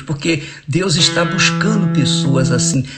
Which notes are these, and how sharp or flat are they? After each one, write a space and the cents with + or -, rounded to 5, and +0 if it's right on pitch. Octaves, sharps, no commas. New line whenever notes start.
E3 +20